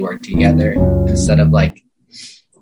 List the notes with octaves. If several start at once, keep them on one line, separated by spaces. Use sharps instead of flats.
E2 D#3
C#2 F#2 C#4
D#2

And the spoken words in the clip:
work together instead of like